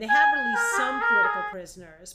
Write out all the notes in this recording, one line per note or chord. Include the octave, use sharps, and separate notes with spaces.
G#5
G#5
A#4
G4
G#4
A#4
G#4